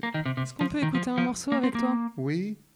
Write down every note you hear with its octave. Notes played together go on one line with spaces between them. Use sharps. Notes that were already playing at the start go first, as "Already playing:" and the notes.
A#3
D#3
C3
C3
F3
D#3
F3
F3
A#3
C4
A#3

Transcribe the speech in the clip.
Est-ce qu'on peut écouter un morceau avec toi? Oui,